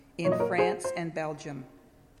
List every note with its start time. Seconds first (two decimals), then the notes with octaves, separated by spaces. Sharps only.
0.25 A#2 F#3 C#5
0.32 D#5
0.39 A#4 C#5
0.58 G#4 C5
0.84 C5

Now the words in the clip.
in France and Belgium.